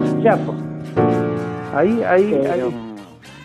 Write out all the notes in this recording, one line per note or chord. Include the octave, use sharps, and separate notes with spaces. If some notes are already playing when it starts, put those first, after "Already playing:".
Already playing: C3 D#3 F#3 A#3 D4
A#2 F3 A3 D4 F#4